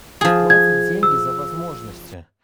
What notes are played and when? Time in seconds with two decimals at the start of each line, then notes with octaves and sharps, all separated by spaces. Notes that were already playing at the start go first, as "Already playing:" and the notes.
0.21 F3 G#4
0.50 G#6
1.03 E6